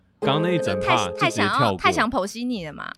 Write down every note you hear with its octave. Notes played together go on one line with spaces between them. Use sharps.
G#3 G#4 A4 C5 D#5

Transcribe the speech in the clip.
刚刚那一整 趴太想要，太想剖析你了嘛？